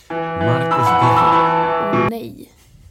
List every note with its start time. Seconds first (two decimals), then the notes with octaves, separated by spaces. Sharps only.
0.10 E3
0.41 E3
0.71 E3 B5 E6
0.86 F#5 B5
1.01 E3 A5 C#6
1.17 B5 E6
1.32 E3 A5 C#6
1.63 E3
1.93 B2